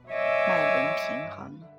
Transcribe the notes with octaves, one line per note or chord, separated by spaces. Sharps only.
C#5 D#5 E5 G#5 D6 E6